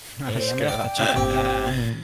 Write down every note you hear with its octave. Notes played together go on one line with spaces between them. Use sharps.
C5
D5 G5
G1 C4 G4